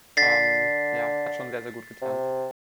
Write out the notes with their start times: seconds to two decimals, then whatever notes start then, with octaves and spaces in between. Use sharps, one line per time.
0.17 D3 A6 B6 C7
2.02 C3